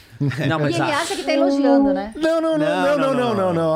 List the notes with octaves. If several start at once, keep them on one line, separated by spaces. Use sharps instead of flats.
C#4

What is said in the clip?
Não, E mas ele a- acha que tá elogiando, né? Não, não, não, não, não, não, não, não.